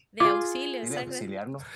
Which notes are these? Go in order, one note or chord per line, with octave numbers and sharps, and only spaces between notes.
F4 G#4 D6